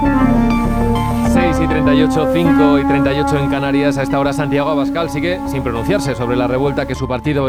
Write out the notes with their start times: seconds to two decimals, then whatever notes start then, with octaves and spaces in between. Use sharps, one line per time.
0.02 C#4
0.13 C4
0.24 A#3
1.34 C4
2.44 C#4
3.54 C#4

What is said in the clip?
6 y 38, 5 y 38 en Canarias. A esta hora Santiago Abascal sigue sin pronunciarse sobre la revuelta que su partido ha